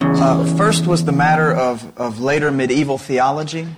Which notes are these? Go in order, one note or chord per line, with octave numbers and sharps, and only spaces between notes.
E2 C#3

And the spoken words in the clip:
Uh, first was the matter of, of later medieval theology.